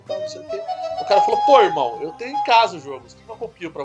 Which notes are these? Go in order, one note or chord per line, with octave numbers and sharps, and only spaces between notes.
D#5
E5
F#5
E5
F#5
G#5
G#5
G#5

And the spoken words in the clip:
tal, não sei o quê. O cara falou, pô, irmão, eu tenho em casa os jogos, que eu copio pra